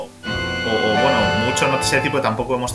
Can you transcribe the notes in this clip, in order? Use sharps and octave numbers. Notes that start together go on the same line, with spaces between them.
F2 B2 C5 F#6
A4 D5 F#5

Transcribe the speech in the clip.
O, bueno, mucho no te sé tipo, tampoco hemos